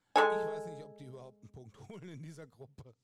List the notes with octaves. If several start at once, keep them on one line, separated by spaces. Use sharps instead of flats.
G#3 A4 G#5